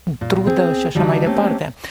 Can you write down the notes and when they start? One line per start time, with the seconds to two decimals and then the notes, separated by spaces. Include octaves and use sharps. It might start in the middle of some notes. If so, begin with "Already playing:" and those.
0.21 A#2
0.46 C4 G#4
0.95 D3 F#3 G3 D#4
1.26 A3 A#3 C4 C#4 G4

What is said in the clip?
trudă și așa mai departe.